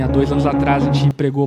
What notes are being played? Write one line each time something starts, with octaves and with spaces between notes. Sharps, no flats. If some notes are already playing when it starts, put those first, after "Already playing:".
Already playing: D2
C#4
C#3
C#4
D2 C#4
D4
B3
C#3 C#4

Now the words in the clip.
há dois anos atrás a gente pregou